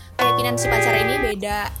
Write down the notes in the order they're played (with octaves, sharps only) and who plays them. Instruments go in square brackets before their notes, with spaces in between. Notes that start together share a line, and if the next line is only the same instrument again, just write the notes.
[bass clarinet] A#2 [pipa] B3 C#6
[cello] G4 G#4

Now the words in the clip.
keyakinan si pacar ini beda.